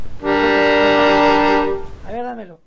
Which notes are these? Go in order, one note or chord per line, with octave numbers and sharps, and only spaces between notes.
G3 D4 A#4